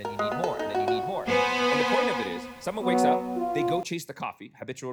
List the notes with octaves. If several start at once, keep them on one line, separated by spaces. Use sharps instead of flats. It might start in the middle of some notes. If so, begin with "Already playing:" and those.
A#4
G#3
B3
A4
D#4
F#4
F#4
B3 B4 C5 G#5
F#3 B3
F4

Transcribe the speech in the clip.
then you need more, and then you need more. And the point of it is, someone wakes up, they go chase the coffee, habitual